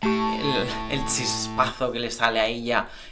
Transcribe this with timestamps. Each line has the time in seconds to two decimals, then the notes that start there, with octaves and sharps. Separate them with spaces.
0.03 A2 A3 G4 A5 C#6